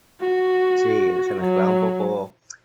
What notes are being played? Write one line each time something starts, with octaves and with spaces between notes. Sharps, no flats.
F#4
F#3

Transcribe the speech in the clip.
Sí, se mezclaba un poco.